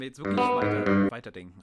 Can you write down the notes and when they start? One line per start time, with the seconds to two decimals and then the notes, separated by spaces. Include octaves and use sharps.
0.25 G2
0.38 B3
0.62 G#2
0.86 G2